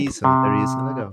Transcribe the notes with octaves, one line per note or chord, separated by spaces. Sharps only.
C3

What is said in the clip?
Eason, né? Terry Eason é legal.